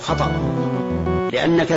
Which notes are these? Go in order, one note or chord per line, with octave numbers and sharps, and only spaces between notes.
D2 F#5
E3
C3
B3
F#3
E2
F#3 F#4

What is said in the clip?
خطأ لأنك